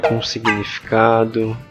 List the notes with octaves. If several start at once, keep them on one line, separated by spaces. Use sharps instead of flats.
A#4 D#5 G5
G#5 A#5 D6 G6 B6 D#7